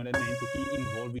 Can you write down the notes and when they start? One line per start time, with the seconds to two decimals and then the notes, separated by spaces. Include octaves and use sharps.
0.14 C#5 G#6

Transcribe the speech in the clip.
elemento que envolve